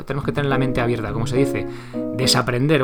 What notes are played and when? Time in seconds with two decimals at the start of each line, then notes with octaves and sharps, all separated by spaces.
0.10 G#2
0.23 A#2
0.36 B2
0.49 C#3 B3 D#4
0.75 C#3
0.79 D#3
1.08 C#3
1.35 B2 C#4 F4
1.93 B3 D#4
2.21 G#3 B3